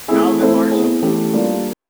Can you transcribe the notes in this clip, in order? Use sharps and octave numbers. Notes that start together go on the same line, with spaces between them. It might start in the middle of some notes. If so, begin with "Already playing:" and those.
A3 C4 E4 G#4
A3 C4 E4 A4 C5
B3 E4 G#4 C5
E3 A3 C#4 E4 G4
G3 A#3 D4 F4 A4